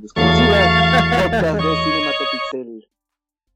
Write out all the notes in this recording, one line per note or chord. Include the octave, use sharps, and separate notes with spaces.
E2 F#3 A3 F5 C#6 A6
C#5 D#5 C#6